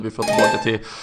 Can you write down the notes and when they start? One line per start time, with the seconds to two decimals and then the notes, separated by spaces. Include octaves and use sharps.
0.22 G#5
0.28 D#5
0.33 A5
0.38 C5
0.44 A5